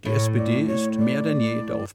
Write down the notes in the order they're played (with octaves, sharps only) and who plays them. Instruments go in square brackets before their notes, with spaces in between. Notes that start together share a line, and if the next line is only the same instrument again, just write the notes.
[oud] A2 [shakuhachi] C#5
[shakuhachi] D5
C#5
D5